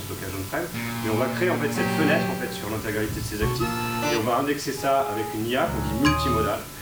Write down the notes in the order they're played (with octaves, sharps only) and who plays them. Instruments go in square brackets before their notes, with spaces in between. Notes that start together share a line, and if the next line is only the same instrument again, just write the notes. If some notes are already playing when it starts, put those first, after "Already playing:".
[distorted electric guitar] A#2
[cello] F#3 G4
[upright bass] B2 [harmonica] D3 C#5 D6 [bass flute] F#4
[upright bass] A#2 [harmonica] F3 A5 E6 [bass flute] A#3
[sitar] D3 D4
[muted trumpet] G#4
[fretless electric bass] C#2 A3 [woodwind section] A#2 D#3 F#3 [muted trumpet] C#4
[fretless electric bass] D#2 A#2 [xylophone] C6 G#6 D7 [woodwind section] D#6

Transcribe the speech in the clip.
stockage on-prem, mais on va créer en fait, cette fenêtre en fait, sur l'intégralité de ses actifs et on va indexer ça avec une IA qu'on dit multimodale.